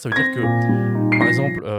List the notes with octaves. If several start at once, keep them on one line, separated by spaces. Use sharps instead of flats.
G#6
C4 A#6
A#2
G3
D#4
C7
F3 A#6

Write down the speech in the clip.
Ça veut dire que par exemple,